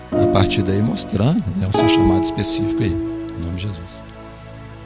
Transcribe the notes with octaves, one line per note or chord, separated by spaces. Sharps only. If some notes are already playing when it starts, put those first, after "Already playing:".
G1 F4 D#5
E4 G#4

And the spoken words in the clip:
a partir daí, mostrando né, o seu chamado específico aí. Em nome de Jesus.